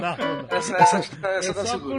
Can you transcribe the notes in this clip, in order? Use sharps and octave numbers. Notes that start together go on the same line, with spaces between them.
C#4 B4 C#5 D5
A#4 B5
B4 F5 A5 A#5